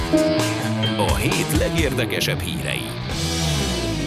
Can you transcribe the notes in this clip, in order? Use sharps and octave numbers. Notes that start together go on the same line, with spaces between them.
D#4
G7